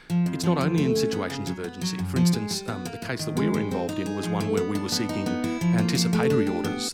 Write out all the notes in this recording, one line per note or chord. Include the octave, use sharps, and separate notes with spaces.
F3
F2
F3
D2
A3
C#4
B3
C#3
F#3
B3
F#3
F#2
F3
G#3
G3
B3
A#3
A2
D#3
G#3
G3
C4
D#4
G#4
F3
A3
B3
D4
B3
D#4
B3
E4
F3
A#3
F3
A3
D4
G4
B3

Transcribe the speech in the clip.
it's not only in situations of urgency. For instance, um, the case that we were involved in was one where we were seeking anticipatory orders.